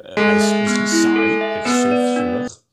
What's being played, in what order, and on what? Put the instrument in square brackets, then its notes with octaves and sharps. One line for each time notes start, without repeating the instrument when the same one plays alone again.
[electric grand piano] G#3 [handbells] A4
[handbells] E5
B3
E4
A4
E5
[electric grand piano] B3 [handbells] B4
[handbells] D5
D4